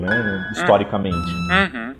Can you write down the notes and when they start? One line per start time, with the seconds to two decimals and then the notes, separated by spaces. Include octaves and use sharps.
0.08 F#6 G#6
1.11 E2 F3 B3 E6